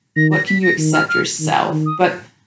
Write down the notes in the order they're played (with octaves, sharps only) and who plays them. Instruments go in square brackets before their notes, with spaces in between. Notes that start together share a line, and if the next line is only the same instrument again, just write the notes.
[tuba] D#3 [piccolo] A#6
[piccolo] A#6
B6
A#6
[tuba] D#3
[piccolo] F6
F6
[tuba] D#3
D#3
[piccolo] D#6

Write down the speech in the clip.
what can you accept yourself? But